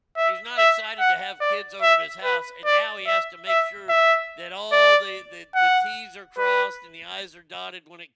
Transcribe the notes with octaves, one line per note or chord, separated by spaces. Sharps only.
E5
E5
F#5
D5
E5
B4
D5
E5
E5
E5
D5
F#5
B4